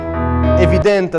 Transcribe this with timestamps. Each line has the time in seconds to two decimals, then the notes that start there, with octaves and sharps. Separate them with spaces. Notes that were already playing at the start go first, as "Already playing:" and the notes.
Already playing: E2 E4
0.14 B2
0.43 D#4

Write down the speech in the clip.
evidentă.